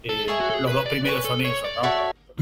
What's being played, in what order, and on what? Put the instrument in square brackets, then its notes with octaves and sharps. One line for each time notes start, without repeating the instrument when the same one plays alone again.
[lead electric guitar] A4
[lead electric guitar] G#4 [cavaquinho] C#5 E5 G#5
[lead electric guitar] F#4
A4
G#4
B4
D5
[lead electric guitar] B4 [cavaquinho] C#5 G#5 C#6
[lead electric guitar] A4
C#5
D5
[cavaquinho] F#4 A4 C#5 E5 [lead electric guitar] D5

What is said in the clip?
eh, los dos primeros son ellos, ¿no?